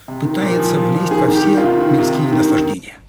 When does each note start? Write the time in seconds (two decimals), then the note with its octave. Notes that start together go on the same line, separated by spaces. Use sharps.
0.08 C3
0.25 D#3
0.42 A#2
0.59 F3
0.77 F3
0.95 A#2
1.11 D#3 G#4
1.28 D#3
1.35 G4
1.46 D#3
1.57 F4
1.64 C3
1.81 D#3
1.98 C3
2.14 C3
2.32 D#3
2.50 D#3